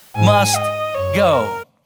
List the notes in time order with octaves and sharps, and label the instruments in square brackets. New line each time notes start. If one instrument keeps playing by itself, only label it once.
[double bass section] G#2 [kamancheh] G#5
[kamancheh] D#5
[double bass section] F#2 [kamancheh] C#5
[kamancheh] A#4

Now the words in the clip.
must go.